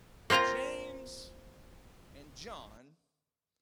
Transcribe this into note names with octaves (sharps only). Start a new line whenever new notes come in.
A#3 C4 F4 F5 A#5